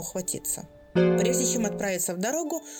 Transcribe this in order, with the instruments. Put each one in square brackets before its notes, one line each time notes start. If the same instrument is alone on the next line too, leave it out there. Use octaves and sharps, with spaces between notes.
[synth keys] F3 A#3 F#4 G#4 C5 D5